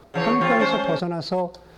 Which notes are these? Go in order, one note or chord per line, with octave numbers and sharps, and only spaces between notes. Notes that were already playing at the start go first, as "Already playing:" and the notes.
C#3 E3 C#5
E3 C4 F4
G#3 C#4 C5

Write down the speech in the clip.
선입견에서 벗어나서